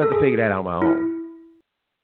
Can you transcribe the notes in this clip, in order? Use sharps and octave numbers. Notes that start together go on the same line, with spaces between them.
A4
G#4
E4